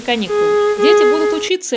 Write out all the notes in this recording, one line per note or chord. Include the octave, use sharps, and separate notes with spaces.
G#4
G#4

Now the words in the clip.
каникулы. Дети будут учиться